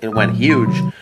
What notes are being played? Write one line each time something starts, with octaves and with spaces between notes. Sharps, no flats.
D#6
A#2 F#3 A3 D6
C6
C3 D#3 F#3 B5